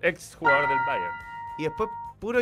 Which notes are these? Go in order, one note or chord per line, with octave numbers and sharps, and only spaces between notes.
A#5 F6 B6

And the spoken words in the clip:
ex jugador del Bayern. y después puro